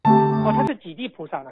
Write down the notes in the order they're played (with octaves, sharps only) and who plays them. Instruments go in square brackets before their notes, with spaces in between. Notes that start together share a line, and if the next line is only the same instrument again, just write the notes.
[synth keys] D3 A3 C4 G4 [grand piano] A5